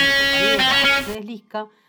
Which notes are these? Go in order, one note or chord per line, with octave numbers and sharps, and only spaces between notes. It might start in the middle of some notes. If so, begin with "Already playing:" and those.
Already playing: C#4
C4
C#4
C#4